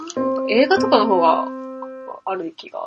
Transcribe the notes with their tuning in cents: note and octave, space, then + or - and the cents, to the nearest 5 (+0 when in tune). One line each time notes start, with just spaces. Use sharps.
C4 +15
C4 +0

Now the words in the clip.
なんか映画とかの方がある気が。